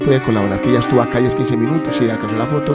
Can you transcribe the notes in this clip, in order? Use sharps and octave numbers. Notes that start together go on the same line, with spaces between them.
D4 F#4
D4 F#4
C4 D#4
D4 F#4
D#4 G4
C4 D#4
A#3 D4
A#3 D4
C4 D#4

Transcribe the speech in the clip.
puede colaborar que ya estuvo acá ya es 15 minutos, si alcanzó la foto